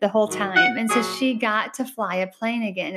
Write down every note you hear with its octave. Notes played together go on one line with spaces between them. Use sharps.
G#2 D#3 F#3
F#5
A#2 F#3 G#4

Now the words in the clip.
the whole time. And so she got to fly a plane again.